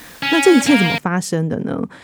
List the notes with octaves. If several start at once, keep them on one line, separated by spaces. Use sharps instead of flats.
C#4
A#3 A#4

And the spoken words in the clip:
那这一切怎么发生的呢？